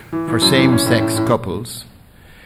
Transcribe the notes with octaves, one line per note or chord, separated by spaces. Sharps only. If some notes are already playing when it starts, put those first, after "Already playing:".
E3
E3
F#2
E3
C#4
A2
A2
A2